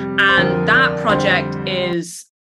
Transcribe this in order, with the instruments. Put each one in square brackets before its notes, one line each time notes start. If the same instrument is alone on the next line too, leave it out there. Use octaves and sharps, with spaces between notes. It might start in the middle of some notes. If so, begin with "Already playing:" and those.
Already playing: [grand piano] F2 C3 G3
C5
F2 D3 F3 A#4
D5
F2 D3 G3 C5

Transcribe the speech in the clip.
And that project is